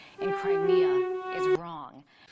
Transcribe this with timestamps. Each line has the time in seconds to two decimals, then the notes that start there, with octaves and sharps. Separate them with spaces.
0.21 G4
0.66 F#4
1.11 F#4